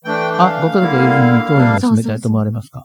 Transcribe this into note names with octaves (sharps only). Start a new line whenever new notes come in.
E3 A3 D4 G5
G5
F5
D3 G3 A#3 E4
C3 G3 A#3 D4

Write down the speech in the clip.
あ、ご家族や友人に当院が進めたいと思われますか？